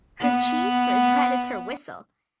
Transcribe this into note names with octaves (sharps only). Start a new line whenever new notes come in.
B3